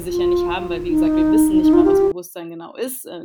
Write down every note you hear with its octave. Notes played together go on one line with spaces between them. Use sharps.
F4
D#4
D#4
D#4
F4
G4